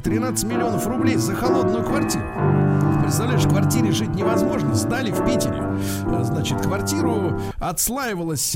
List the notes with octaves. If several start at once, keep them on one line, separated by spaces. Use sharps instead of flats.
A2
F#3 A#3 D#4 F#4
A2
F#3 A#3 D#4 F#4
A1
G2 D3 G3
A1
G2 D3 G3
A2
F#3 A3 D4
A2
F#3 A3 D4
G2
E3 G3 A#3
G2
E3 G3 A#3